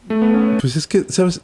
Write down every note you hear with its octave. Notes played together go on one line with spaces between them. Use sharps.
A3
B3
C#4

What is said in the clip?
pues es que, ¿sabes?